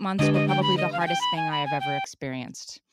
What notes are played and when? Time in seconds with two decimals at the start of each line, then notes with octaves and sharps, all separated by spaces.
0.19 D3 G#3 D4 G4 B4 D#5
0.34 D#5
0.48 G5
0.62 B5
0.77 D#5
0.92 F5
1.00 G#5
1.07 G5
1.21 B5
1.36 G#5
1.51 B5
1.65 G#5
1.80 G5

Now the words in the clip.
months were probably the hardest thing I have ever experienced.